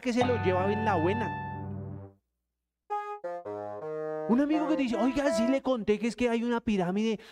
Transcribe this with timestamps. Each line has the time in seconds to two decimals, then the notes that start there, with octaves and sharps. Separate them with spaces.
0.21 C#2 G2 F#3 F#5 A5 D#6 F#6
2.90 G#4
3.23 F3
3.45 G#2
3.81 D#3
4.52 F3
4.92 E4
5.26 E4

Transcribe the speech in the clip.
que se lo lleva bien la buena. Un amigo que te dice, oiga, sí le conté que es que hay una pirámide